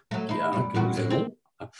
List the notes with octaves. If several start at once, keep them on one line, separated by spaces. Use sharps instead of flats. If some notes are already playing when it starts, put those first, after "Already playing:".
F#3 A3
D#4 E4
F#2 G3
A#2 G3 F#4
A2 D3
C4